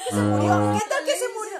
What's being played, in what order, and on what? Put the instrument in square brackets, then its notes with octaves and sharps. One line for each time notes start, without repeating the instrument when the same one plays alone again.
[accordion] G#2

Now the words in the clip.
que se murió? No, no, ¿Qué tal que se murió?